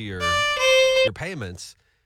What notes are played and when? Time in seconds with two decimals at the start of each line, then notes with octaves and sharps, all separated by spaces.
0.20 D5
0.58 C5